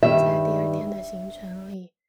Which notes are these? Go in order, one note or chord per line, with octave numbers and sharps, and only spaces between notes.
G2 D#3 G3 E5